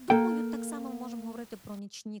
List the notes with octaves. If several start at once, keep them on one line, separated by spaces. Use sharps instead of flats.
A#3 A4 G5